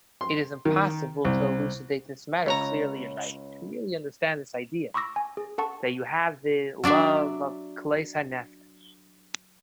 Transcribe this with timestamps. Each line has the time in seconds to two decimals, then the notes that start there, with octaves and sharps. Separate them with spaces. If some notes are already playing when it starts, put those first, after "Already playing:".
0.21 C6
0.65 D#3
1.25 C2
2.46 C#2 C#5 A#5
4.94 B5 C#6 D6 E6 A#6
5.16 G#5
5.37 G#4
5.58 A4 F#5 A5 C#6
6.84 F#3 D4 D5 E5